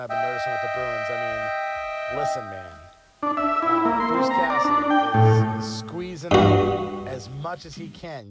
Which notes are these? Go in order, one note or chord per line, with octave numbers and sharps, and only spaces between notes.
D#5 E5 G5
D4
E5
E4
A#3
C6
C4
A#5
D5
D4
G5
A2
G2 F#4